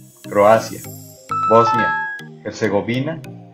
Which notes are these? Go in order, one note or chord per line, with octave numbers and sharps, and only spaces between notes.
E6
E6
E6
A5
G#6